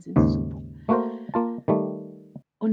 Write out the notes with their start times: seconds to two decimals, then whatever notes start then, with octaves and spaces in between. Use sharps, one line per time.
0.16 D#2 G#2 C#3
0.89 A3 A#3 F#4 A#4 C5
1.34 A#3 F4 A5
1.68 D#3 G3 A3